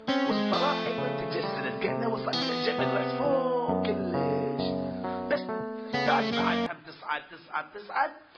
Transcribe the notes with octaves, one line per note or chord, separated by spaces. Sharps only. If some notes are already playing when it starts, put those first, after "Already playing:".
Already playing: A3
C4 C#4
G#3
F3 A3
C#3
G3
C3
E3 B3
C4
B3
C3
E3
F#2
C#3
F#2
F#3
A3
C#3 B3
A#3
A3
A#3
F#2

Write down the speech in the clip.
والصلاة أيضا تجسدت. كأنها وصلت للجبل رأس فوق كلش. بس تحتاج بعد هم تصعد تصعد تصعد.